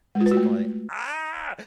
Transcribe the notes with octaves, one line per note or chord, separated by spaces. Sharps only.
G#3
F4
B4
F#4
A3